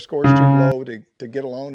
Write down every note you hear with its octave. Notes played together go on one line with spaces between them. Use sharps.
C#3